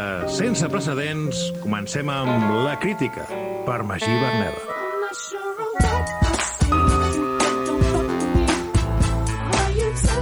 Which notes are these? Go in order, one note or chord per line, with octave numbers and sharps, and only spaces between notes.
F#2 C#3 D#4 G4 D#5
F3 C5
A2 G#3 F4 A5 F6 B6
A3 C#5 F5
A2 F#3 G3
A3
B4 D#5 D6 E6
F6
C#4 F#5
D#5 G#5 B5
C3 D#6
F2
E3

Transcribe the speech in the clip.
sense precedents, comencem amb la crítica per Magí Berneda. I'm not sure